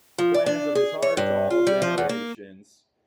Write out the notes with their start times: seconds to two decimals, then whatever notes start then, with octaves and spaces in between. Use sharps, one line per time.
0.18 F3
0.34 D5
0.46 D4
0.75 G#4
1.02 C#5
1.17 G2
1.50 F4
1.67 G3
1.82 F3
1.98 E2
2.09 A#3